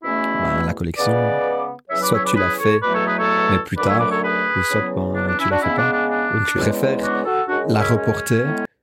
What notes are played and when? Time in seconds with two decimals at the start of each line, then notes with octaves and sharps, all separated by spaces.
0.03 E2 B2 A3 C#4 E4
0.97 C#3 G#3 B3 B4 D5
1.89 E2 C#3 F#3 C#5 E5
2.02 B4 D5
2.13 C#5 E5
2.25 B4 D5
2.36 G#4 B4
2.59 A4 C#5
2.83 E2 B2 F#3 A3 B4 D5
2.94 A4 C#5
3.06 G#4 B4
3.17 A4 C#5
3.76 F#2 D3 F#3 A3 B4 D5
3.87 C#5 E5
3.99 B4 D5
4.10 A4 C#5
4.22 G#4 B4
4.69 E2 C#3 F#3 B3
5.15 D4
5.27 D4
5.39 C#4 E4
5.50 D4 F#4
5.61 C#3 G#3 B3 C#4 E4
5.77 D4
5.93 D4
6.09 D4
6.55 E2 C#3 G#3 B3
7.02 D4 F#4
7.25 F#4 A4
7.47 F#2 C#3 G#3 D4 F#4
7.79 C#4 E4
7.94 C#4
8.41 A2 G#3 B3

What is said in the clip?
ben la collection, soit tu l'as fait mais plus tard, ou soit ben tu la fais pas. Donc, je préfère la reporter